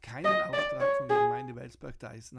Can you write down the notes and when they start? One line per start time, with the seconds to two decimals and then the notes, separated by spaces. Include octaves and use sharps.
0.24 D#5
0.53 D5
0.81 C#5
1.10 G#4